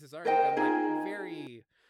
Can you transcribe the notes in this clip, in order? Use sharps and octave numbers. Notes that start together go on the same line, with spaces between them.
A#4 C5 D#5 G5
D#4 F4 G#4